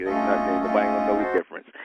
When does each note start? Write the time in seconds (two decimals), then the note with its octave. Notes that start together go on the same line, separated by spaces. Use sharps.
0.05 A3 C#4 F4 A4 D#5
0.60 A3 C#4 F4 A4 D#5
1.16 F#4 A4 C5